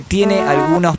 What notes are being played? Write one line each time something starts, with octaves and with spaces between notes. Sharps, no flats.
A3
F#4
D#4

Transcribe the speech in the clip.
tiene algunos